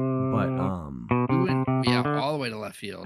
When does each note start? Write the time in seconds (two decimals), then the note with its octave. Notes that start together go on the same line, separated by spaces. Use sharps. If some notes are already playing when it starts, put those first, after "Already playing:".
Already playing: C3
1.11 B2
1.29 C3
1.49 C3
1.67 C3
1.87 B2
2.05 D3